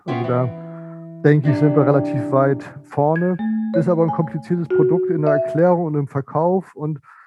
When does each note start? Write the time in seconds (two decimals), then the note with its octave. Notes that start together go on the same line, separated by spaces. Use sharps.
0.08 B3 C#4 F4 C5 E5 G5
0.24 E3
1.44 C3 E3 D4 G4
3.16 G#6
3.39 A3
3.74 C#5
4.08 G#5
4.70 F#4
5.27 E5